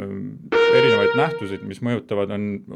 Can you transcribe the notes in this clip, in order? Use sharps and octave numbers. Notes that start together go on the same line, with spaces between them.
A#4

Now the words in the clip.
erinevaid nähtuseid, mis mõjutavad, on,